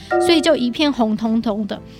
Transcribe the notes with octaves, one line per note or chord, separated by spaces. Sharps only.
F4 D5 D#5 F#5 F6 A#6